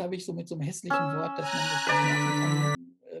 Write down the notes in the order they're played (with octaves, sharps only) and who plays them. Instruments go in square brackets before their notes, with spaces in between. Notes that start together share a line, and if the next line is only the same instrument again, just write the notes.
[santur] C#4 E6
[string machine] G#5 A#5 F#6
[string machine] D3 B6 [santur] B4 D5 A#5